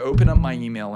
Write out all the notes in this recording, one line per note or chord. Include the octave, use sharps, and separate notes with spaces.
A#2
C#3
E3